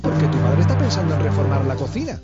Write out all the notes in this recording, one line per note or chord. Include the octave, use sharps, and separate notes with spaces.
G#1 G2